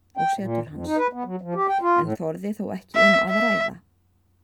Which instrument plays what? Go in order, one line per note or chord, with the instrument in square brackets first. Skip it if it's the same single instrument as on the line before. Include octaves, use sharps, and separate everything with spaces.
[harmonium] G5
A#2
F2
D#4
B4
B3
F#3
F3
G4
G5
F4
A2
[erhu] E5
E5